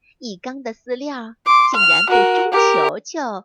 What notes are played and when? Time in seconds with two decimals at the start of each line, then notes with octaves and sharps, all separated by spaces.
1.46 C6 D6
1.75 F6
2.09 F#4 A#4
2.52 G4 A#4